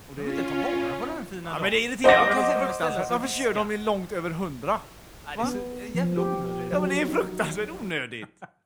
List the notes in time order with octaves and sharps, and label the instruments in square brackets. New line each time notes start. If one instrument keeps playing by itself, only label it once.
[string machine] C#4 F4
[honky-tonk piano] C5 D#5 F#5 D6 A#6
[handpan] B3
F3
G4
F#3
D#4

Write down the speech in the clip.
Och De det, vill inte ta vara på den fina ja, dagen. men det irriterar mig något fruktansvärt. Varför kör de långt över 100? Nej, det är så jävla onödigt. Ja men det är fruktansvärt onödigt.